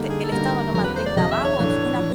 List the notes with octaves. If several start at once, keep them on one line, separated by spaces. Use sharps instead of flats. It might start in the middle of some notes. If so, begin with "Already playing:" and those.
Already playing: D3 G3 A#3 D#4
G#4
A4
D3 G3 A#3 D#4 A#4
E2 C#3 F#3 A#4
B4
C5
D5
E2 C#3 F#3 D#5
E5
C#5
A2 E3 A3 D4 C#5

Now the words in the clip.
que el Estado no mantenga vagos, una, Ujú.